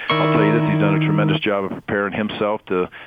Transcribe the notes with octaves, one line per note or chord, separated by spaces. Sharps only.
D#3 E4 A#4 D5 C#6